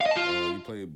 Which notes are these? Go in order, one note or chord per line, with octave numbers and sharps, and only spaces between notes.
F5
D#5
A5
F4